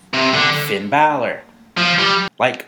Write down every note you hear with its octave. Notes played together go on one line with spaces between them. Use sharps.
C3
D3
F3
G3